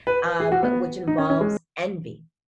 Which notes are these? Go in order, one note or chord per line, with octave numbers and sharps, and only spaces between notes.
B4
G#4
F#4
B3
D#4
C#4
C#4
G#3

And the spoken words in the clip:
um, which involves envy.